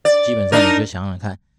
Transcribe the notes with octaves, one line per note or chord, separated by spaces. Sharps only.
D5
D4 D#4 A#4